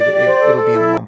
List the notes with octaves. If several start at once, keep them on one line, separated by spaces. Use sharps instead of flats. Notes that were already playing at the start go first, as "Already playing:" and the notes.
Already playing: D5
G4
C5
A4
A4
E4